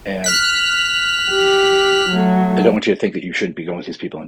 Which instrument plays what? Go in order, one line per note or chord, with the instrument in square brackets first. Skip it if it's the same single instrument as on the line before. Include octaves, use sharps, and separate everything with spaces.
[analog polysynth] F6 F#6 B6
[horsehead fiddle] G4
F#3 A3